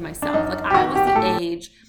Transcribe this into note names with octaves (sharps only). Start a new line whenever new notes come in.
D4
F#2 D#4
G4
D#3 F#4
G4
G4
A2 A4